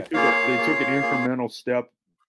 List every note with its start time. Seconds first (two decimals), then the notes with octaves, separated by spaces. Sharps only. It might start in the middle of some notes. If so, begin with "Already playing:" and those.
0.14 A#3 F4 G#4 C#5 F5
0.58 A#3 F4 G#4
1.01 A#3 F4 G#4